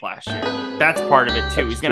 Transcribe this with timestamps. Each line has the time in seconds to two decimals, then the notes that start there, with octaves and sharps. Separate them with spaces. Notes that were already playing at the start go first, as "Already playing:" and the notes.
0.27 G#2 A3 A#3 G5 G6
0.42 C4 G#4 B4
0.96 G#3 F#4 G#4 D5
1.29 C#2 G4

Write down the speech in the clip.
last year. That's part of it too. That's He's going